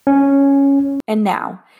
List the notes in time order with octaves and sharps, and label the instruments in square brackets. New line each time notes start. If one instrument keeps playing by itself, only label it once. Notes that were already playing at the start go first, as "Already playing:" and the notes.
[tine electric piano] C#4